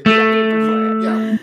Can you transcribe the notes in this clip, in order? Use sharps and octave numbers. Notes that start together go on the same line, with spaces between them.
A3